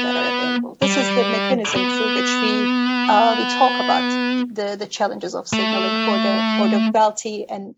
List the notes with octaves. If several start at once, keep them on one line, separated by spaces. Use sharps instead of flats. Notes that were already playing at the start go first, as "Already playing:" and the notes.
Already playing: B3
G3
B3
A3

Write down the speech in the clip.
that are available. This is the mechanism through which we uh, we talk about the, the challenges of signaling for the for the wealthy and,